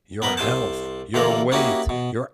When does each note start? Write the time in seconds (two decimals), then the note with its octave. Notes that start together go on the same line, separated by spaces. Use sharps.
0.22 B3 A#4 B4
0.37 C2 C5 A5
1.14 A1 D3 E3 A#3 F4 A#4
1.52 A#3 C#4 D#4 E4 F#4 G4
1.89 B2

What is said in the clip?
your health, your weight, your